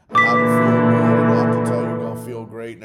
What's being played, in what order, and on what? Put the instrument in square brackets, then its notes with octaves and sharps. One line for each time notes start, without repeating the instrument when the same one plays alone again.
[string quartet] A#2 D3 E3 [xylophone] D6 B6